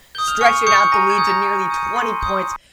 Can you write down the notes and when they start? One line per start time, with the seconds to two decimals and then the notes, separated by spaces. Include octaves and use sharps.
0.15 D#6 G6 G7
0.28 F6 F7
0.41 G#5 C#6 C#7
0.67 C#6 D#6 G6 C#7
0.92 G#5 A#5 A#6
1.10 G#6
1.18 D#6 G6
1.27 A#5 A#6
1.44 G#5
1.70 D#6 G6 D#7
1.84 C#7
1.96 G#5 C6 C7
2.21 D#6 G6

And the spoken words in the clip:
stretching out the lead to nearly 20 points,